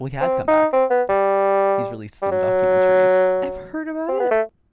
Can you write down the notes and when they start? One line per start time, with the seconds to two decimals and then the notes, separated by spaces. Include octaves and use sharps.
0.21 C4
0.48 D#4
0.73 C4
0.90 B3
1.09 G3
2.22 G3
2.31 F#3
4.08 C4
4.20 B3
4.31 A3